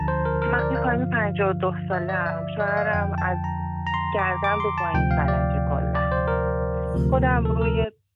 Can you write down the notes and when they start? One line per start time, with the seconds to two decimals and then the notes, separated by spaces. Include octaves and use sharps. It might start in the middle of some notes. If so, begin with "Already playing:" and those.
Already playing: D2 D3 F3 A5 A#5
0.08 C5
0.25 A#4
0.42 A#4
0.59 D5
0.75 F5
0.92 G2 D3 F3
1.93 E5
2.09 D5
2.26 E5
2.60 D5
2.68 E5
2.77 F5
2.93 F2 D3 F3 G5
3.18 A5
3.44 A#5
3.87 A#5
3.94 C6
4.19 D6
4.44 D6
4.60 C6
4.78 A5
4.94 D2 C3 F3 G5
5.11 F5
5.28 D5
5.95 D5
6.12 C5
6.28 A#4
6.94 D2 C3 F3
7.45 A4
7.61 A#4